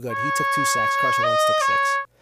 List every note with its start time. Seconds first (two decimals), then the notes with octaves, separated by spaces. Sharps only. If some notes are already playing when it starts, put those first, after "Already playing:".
0.11 C#5
1.24 D#5
1.61 C#5